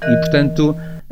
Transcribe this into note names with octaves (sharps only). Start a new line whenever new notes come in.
E3 A#4 D#5 F#6